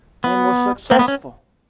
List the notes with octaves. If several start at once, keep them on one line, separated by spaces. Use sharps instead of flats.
B3
A#3
B3
C#4